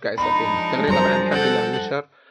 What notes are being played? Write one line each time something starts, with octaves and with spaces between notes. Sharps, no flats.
F3 G#3 D4 D#4 A#5 B5
F#2 G3 C5 A#5 C6 C#7
A4 F#5 F#6 G6 D7